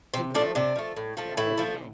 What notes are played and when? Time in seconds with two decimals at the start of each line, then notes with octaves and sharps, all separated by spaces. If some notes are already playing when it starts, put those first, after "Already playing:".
0.14 C3 C4
0.34 F3 A3 D4
0.55 C3 D4
0.76 F3 A3
0.97 A2
1.17 F3 A3
1.37 A2 E4
1.58 F3 A3